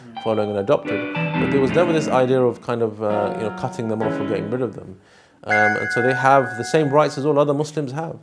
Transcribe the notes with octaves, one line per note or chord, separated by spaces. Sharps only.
G5
D4 F#4 B4 D5
E3 D5 A5
B1 F2 G3 C4 D#4 A5
F3 G#3 A3 C#4 D#4 F4
F#3 F4
E3 G#3 C#4
F#5 F#6 G#6 C7